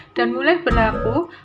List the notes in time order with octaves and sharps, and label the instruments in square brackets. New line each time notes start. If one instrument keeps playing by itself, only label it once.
[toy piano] F4
[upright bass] D1 C4 [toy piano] A#5 D#6 E6
[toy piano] B4 C#5 D5